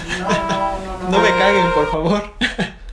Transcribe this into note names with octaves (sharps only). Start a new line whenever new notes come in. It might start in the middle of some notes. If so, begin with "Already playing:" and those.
E4
A#4 C5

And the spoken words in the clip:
No, no, no, no. No me no. caguen, por favor.